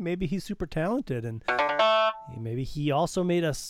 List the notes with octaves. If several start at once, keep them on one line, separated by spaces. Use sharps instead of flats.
B2
D3
D3
A3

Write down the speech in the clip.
Maybe he's super talented, and maybe he also made a